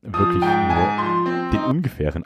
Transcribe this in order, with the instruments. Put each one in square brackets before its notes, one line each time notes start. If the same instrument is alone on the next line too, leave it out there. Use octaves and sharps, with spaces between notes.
[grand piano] F3 [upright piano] D#6
[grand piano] G#2 [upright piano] G5
[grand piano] G#2 [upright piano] G#5
[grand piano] F3 [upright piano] C6
[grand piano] C4
D#4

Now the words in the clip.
wirklich nur den ungefähren